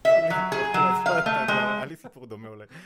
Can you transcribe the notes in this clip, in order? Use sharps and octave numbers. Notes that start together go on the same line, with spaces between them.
E5
F#3
G#4
F#3
F5
A3
G#3